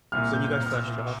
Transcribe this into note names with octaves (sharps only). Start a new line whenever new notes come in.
C2 A#2 F6
G6
G6
F6
F6
E6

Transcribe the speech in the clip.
Go on, you go first, each. Charles.